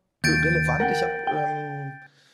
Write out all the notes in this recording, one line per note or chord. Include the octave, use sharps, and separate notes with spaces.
D#2 G6 A6 D7
A#4 F#5 G5
G5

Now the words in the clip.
äh, relevant. Ich habe ähm,